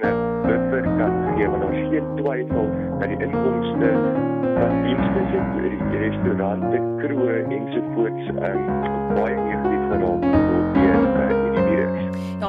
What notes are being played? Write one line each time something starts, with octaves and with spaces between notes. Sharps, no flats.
A#1 A#3
A#1 C4
F1 D#4
F#4
D#2 G#4
F#4
D#3 C4
D#3
F1 C4
C#3
F2 A#3
D#3 C#4
C4
A#3
C4
A#2 C#4
C4
A#1
C#4
C2
C2
G#1
F#2
A#2 F4
A#2
C4
C#3 C#4
D#4
C#3
F4
C#2 F4
F#4
C#2
G#4
C#2 A#4
G#4
C#2
F#4
F1 F4
C#4
F1 D#4
C#2 C#4
A#3
C4
C#2
A#4
F#2 C5
F#2